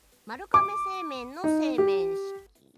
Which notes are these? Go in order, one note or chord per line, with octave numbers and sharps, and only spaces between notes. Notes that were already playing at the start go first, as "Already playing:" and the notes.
D6
D#4
G4